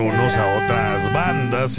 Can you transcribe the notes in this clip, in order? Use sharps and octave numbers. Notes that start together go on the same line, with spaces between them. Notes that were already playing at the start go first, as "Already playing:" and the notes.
G1 G2 D#3 G3 G4
G1 G2 D#3 G3
A#2 G#3 C4 G4